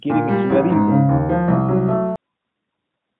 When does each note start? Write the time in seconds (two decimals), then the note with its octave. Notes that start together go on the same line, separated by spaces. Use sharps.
0.10 A#2
0.29 G3
0.50 A1
0.70 G#2
0.90 C#3
1.09 D#2
1.29 F3
1.48 C2
1.69 F#3
1.88 A3